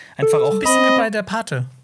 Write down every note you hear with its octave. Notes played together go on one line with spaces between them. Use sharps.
A4
C4 D#5 B5